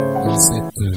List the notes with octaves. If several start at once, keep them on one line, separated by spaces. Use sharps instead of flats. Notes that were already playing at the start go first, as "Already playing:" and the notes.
Already playing: C#3 A3 C5 C#5
F#5
E3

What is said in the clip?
dans cette